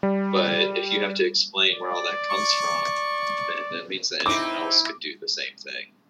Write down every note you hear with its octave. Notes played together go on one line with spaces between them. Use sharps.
G3
D5
C#6
C4 D#4 E4 D6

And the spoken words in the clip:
But if you have to explain where all that comes from, then that means that anyone else could do the same thing.